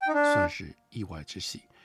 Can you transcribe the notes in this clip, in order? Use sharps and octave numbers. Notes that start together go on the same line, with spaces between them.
G5
D#4
D4